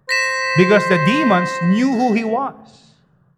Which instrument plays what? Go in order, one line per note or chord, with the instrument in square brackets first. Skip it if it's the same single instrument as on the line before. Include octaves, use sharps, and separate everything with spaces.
[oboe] C5 [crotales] A#6 B6 E7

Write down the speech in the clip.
Because the demons knew who he was.